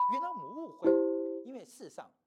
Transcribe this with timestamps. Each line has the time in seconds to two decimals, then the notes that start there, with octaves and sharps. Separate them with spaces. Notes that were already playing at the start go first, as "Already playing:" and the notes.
Already playing: B5
0.84 E4 G4 C5